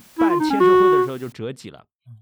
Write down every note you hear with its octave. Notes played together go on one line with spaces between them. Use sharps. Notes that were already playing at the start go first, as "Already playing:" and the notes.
E4
F4
D#4
C#4
F#4